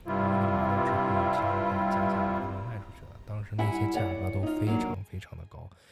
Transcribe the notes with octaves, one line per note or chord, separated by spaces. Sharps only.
G2 C3 G3 E4 F4
G3 E4 F#5 G#5
C#5 D5 F#5
D#4 F4
F#3 A#3 D4